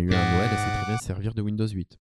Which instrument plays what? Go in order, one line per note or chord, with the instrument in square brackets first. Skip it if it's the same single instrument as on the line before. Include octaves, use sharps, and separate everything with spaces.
[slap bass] G#2 [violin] F#5 D6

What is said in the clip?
eu un à Noël, elle sait très bien se servir de Windows 8.